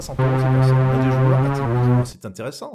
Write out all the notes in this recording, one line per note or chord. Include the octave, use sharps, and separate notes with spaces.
C3
C#3
A#2
B2